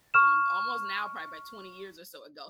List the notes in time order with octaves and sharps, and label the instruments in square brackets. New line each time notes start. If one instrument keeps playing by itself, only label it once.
[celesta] C#6 F6 E7